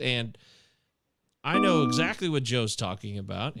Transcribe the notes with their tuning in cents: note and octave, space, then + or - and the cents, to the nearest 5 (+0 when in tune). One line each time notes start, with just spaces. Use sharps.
B3 +0 D#4 +5 D6 +5